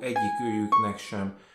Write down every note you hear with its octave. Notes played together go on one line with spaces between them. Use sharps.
G#5
C#6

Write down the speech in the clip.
egyik őjüknek sem.